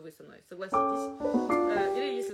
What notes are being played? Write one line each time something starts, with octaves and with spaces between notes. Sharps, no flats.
C#4 A4 G5 D6
D4 B4
B3 D#4 F#4
D4 F4 D6 C7
G4 G5